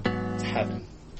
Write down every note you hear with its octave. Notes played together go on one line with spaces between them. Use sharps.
G#2 F#3 B3